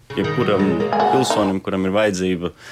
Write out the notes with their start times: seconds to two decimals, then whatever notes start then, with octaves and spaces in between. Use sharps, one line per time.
0.10 C#3
0.24 D#3
0.40 F#3
0.59 G#3
0.80 A#3
0.93 G#4
1.00 F#4
1.30 D#4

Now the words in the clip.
jebkuram pilsonim, kuram ir vajadzība